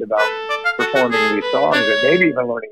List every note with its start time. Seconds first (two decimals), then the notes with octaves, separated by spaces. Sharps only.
0.18 A4 B4
0.50 D5
0.65 F5
0.79 F#4 A4
0.95 F#4
1.11 G#4 A4
1.42 B4
1.72 D4 C#5